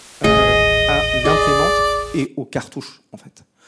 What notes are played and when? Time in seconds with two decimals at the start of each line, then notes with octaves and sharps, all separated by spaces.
0.24 D#1 A1 A3 G#4 D#5
1.25 G#4 D5